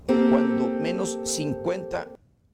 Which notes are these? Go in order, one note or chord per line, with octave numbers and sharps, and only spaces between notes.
A#3 C4 G4 A4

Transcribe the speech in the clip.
cuando menos 50